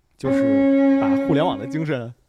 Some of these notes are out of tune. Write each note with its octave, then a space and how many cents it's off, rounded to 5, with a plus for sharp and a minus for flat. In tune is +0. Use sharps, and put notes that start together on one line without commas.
C#4 -20